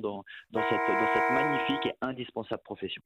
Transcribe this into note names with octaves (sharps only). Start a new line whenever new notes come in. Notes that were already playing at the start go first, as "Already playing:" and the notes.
E4 A#4 F#5 C6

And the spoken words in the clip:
dans, dans, cette, dans cette magnifique et indispensable profession.